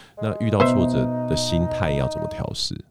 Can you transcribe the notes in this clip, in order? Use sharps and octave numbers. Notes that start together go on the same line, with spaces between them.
G#3
B2 D#4 B4 C5 E5